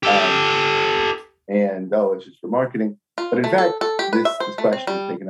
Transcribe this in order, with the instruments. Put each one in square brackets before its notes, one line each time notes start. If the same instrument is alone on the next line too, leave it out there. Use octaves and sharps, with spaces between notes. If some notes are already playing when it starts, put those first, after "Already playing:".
[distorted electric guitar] G4 A4
[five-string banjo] F4
A3
A4
A4
G4
B4
E5
C5
A3
C4
G3